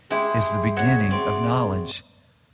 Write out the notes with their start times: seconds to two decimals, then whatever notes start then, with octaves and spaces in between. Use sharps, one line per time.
0.10 G#3 E4 G4 G#4
0.76 F#4 C#5 E5
1.11 C4 D5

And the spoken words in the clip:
is the beginning of knowledge